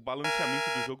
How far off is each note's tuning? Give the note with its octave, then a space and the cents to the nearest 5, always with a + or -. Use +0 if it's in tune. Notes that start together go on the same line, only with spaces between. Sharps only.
A#4 +10 E5 +40 G#5 +0